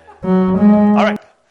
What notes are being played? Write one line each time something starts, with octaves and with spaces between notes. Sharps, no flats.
F#3
G#3